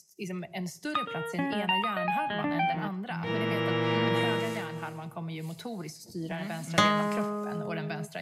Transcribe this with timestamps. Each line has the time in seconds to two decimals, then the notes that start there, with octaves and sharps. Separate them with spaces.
0.95 D#6
1.07 A#4
1.39 C#4
1.52 G#3
1.69 A#5
1.84 D#6
1.97 D#5
2.08 G#5
2.30 G#3
2.44 D4
2.59 G5
2.74 D#3
3.23 A#2 E3 A#4
6.78 G#3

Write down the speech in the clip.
liksom en större plats i den ena hjärnhalvan än den mm. andra. Mm. För ni vet att mm. den högra hjärnhalvan kommer ju motoriskt styra den vänstra delen av kroppen och den vänstra